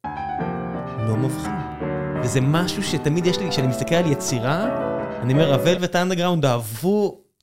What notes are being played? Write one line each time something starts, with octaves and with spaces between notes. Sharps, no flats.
D2 G#5
G5
F#5
C3 F3 A#3 G5
C3 D5
D5
D#3 G3
D2
D3 F#3 A#3
G2 D#5
D#3 G3
B2
G3 B3
F5
A2 E5
F#3 A3
C2 E5
E5
C3 E3 A3 C#4 D#5
B4
C#2 B4
C#3 F#3 B3 D#5